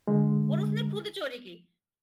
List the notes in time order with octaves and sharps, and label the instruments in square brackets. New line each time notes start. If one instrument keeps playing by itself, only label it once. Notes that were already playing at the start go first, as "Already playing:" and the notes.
[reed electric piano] D3 G#3